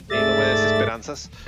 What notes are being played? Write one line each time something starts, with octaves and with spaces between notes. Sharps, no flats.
G#2 G#3 A3 D5 E5 A6